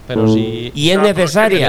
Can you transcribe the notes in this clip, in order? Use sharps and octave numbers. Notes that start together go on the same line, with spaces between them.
A2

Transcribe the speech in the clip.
Pero si. Y es pero es necesaria.